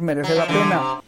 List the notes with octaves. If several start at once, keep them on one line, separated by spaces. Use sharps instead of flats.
F#3
F3
D3 E3
C3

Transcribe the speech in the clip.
merece la pena,